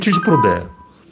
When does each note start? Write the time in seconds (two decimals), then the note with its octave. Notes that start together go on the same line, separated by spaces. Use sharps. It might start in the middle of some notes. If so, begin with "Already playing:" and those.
0.13 D#6
0.23 G6
0.33 B5